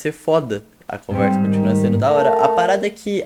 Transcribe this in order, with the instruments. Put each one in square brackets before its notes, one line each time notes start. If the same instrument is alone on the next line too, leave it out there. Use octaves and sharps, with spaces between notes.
[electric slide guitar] G#2 G3 [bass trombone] C4
[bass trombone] D#3
[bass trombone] A3 [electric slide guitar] A#4